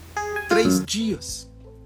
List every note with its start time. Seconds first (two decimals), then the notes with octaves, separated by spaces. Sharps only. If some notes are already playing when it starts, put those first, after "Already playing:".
0.17 G#4
0.36 G#5
0.51 F4
0.65 F#2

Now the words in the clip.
Três dias.